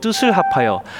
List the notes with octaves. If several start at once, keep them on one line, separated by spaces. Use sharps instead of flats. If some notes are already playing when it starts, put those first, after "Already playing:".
G5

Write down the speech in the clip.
뜻을 합하여